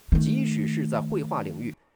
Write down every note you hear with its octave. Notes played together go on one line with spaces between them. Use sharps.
D#3 A3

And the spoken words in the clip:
即使是在绘画领域，